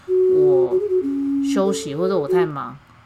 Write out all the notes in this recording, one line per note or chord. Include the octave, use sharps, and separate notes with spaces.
F#4
F#4
G#4
F#4
C#4
A4
F#4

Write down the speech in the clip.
我休息或者我太忙，